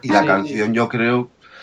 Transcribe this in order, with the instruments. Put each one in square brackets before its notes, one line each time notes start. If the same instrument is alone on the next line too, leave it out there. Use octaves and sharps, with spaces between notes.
[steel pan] D4 D#4 A#5